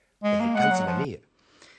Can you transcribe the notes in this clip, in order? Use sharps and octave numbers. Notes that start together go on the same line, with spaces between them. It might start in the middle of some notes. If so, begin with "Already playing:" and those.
G#3
A#3
G#3 F#5
F#3
F3